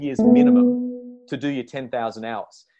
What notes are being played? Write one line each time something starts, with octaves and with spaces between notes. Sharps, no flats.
A3
B3